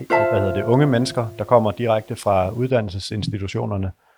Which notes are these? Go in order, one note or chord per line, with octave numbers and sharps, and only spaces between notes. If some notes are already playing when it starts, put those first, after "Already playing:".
F4 C5 E5 A5